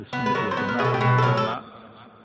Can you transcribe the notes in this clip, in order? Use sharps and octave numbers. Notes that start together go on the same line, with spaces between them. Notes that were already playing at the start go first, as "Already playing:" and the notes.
B3
B4
F#3 A#4
C5
B3
A#4
B2 G#4
A4
G4
B2 G#4
A4
F#3 A#4
A4